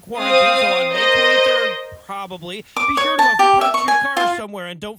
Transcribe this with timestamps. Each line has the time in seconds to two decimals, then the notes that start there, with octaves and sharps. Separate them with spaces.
0.18 C4 F5 D#6
0.90 A#4 C5 D#5
2.76 D6
2.97 C#5
3.19 A5
3.39 G4
3.61 E5
3.74 C#6
3.88 G#5
4.17 F4